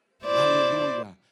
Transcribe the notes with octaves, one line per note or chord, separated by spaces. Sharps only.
E4 C5 D5